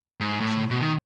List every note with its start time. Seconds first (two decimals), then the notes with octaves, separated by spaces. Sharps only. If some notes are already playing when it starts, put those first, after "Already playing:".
0.20 G#2
0.40 A2
0.71 B2
0.81 D#3